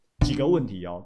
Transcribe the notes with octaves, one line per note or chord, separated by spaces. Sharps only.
D3